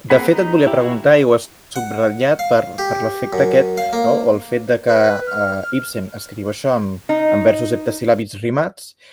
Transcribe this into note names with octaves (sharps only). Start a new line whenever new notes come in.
A#3 C4 G#4 F#5 B5
D#4
E4 G4
E4 F#4 G#4 F#5
F#5
F5
G4
F#2
F5
A#3
B4
F6
D#4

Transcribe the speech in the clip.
De fet, et volia preguntar, i ho has subratllat, per, per l'efecte aquest, no? o el fet de que uh, Ibsen escriu això amb, amb versos heptasil·làbics rimats,